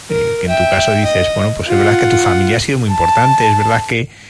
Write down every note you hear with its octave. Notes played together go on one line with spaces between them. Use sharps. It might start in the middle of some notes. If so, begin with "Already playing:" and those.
A#4
E5 G5
D#5
F4 F#5
A5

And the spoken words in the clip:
Eh, que en tu caso dices, bueno, pues es verdad que tu familia ha sido muy importante, es verdad que